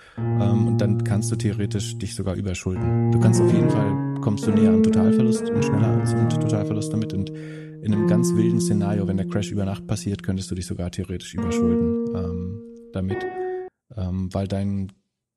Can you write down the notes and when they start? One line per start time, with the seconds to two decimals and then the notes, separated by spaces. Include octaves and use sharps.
0.18 A#2
2.76 A#2
3.21 F#3
3.35 F3
3.49 D#3
3.62 C#3
4.43 A#3
4.48 A3
4.91 A3
5.35 A#3
5.55 C#3
5.77 A#2
5.99 A#2
6.20 D#3
7.93 F3
11.38 A#3
13.11 F#4